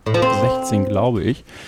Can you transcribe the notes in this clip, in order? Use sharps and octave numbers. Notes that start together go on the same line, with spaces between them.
A2
F3
C4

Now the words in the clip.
16, glaube ich.